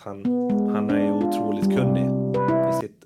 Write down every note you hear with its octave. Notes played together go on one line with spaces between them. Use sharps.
B3
G#3
D4
F4
G3
C3
B4
E4